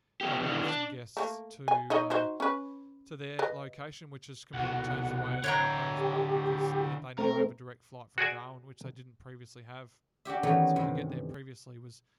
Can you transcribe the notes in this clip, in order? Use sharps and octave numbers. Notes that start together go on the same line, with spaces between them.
F3 B3 G4
D3 D#3 G3 B3 D4 E4
D4
A3 A#3
G#5
D#4 C#5 D#5
D#4 F#4 C5
C#4 B4
B4 D#5 F5
C2 B2 F#5
D3 E4 C#5 G5 A#5
G4
A3 C4 A#4
F#4 G#4 D5 G#5
D4 F#4 G4 E5
D#3 E3 A3 B3 C#4 D#4
G2 C3